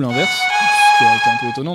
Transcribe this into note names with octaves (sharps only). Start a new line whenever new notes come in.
F#5
G#5